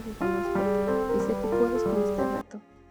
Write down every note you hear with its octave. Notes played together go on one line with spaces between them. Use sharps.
F4 F#4
G4
G3
G#4
C4 A4
A#4
G3
B4
A4
F4 A#4
A4
G3
G#4
C4 G4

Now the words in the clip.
que conozco y sé que puedes con este reto